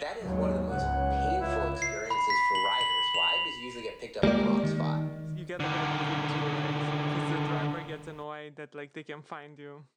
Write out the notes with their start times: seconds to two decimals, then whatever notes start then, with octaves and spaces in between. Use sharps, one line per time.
0.21 D#2 G#2 F#3
0.70 C#2 G#2 C#3 F#5
1.41 C#2 E4
1.82 C7
2.10 B5
2.30 B6
2.55 F#7
2.81 F#7
3.15 F7
4.23 G3 G#3 A#3 D5
4.64 D#3
5.60 D3 D#3